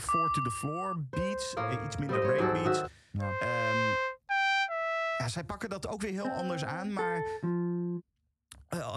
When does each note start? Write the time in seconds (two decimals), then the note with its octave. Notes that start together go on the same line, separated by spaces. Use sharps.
0.09 D6
1.13 C5
1.57 A2 A#3 C#5 F5
2.09 G3 C4 D#5
2.22 C5 C#5
2.38 G#2 F#3 C4 A4
2.64 D#3 F#3 F#4 E5
3.22 C5
4.31 G5
4.70 E5
6.25 C4
6.99 A4
7.44 F3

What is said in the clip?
four to the floor beats. iets minder breakbeats. ja. Ehm, ja, zij pakken dat ook weer heel anders aan, maar eh,